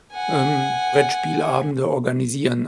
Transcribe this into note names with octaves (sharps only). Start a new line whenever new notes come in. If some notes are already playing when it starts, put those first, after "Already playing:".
F#5 G#5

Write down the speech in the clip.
ähm, Brettspielabende organisieren.